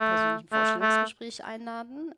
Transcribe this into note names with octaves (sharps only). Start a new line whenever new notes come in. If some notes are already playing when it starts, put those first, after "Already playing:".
Already playing: A3
A3
A3